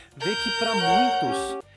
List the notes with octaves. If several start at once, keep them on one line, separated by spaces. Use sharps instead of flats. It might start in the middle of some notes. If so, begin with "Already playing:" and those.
A#4 G6
C#5 F#5
C#4 G4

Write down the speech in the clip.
ver que para muitos.